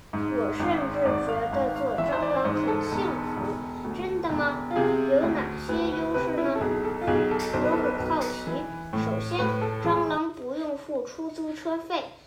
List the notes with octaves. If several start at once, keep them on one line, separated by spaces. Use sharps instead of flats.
G#2
G#1
G#1 D5
F5
G#1 F5
F5
E3 E5
C5
D5
G#2 C5
A4
E1
E1
D2
E1
F4
C3 G#4
D2
D2 B4
B4
C3 B4
E4
A4
B1 G#4
A4
F4
B1 G#4
A4
B1 C5
B4
A4
B4
B1
E3
A2
A2 B4
A4
E3 G#4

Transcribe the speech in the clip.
我甚至觉得做蟑螂很幸福。真的吗？有哪些优势呢？我很好奇。首先，蟑螂不用付出租车费，